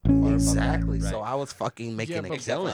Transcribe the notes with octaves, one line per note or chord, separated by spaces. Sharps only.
A1 C#4